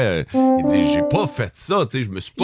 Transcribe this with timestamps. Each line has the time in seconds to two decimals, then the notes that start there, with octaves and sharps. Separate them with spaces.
0.35 C4
0.64 D4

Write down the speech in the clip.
euh, Il dit J'ai pas fait ça, tu sais, je me suis pas.